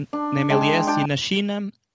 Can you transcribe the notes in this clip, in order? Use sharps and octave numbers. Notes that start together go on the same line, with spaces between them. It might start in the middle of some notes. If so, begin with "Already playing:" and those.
D4
G#3 G5 A5
D4 G5 A5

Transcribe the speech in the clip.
na MLS e na China.